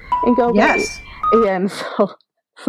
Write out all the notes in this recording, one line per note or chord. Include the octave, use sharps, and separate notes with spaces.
B5
D7
D#6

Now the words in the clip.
and go. Yes. Write. And so